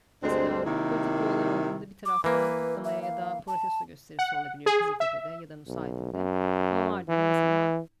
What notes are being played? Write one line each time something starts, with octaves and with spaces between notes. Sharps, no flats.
D2 G2 G#3 C4 D4 C5
C3 D#3 F#3 A#3 D#4 E4
D6
E3 A#3 B4
E5
F5
A5
F#5
G#4
E5
B1
F#2
E3